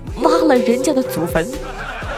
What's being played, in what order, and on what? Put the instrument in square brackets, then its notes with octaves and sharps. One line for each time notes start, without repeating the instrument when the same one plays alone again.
[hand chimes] F#4 G4 B4 C5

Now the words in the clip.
挖了人家的祖坟。